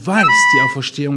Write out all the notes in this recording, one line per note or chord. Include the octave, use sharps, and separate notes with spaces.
G5
E6
B5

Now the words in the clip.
weißt, die Auferstehung